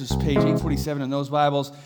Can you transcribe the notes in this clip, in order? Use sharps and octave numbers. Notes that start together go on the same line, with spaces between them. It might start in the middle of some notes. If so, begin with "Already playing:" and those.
C2
C3 E3 G#3
C2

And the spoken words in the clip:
It's page 847 in those Bibles.